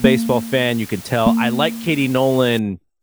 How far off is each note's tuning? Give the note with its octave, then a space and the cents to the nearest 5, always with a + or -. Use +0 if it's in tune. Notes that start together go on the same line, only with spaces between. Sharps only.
A#3 -30
A#3 -30